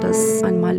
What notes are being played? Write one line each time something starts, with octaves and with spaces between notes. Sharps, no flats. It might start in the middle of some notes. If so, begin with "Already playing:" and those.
Already playing: A3
A3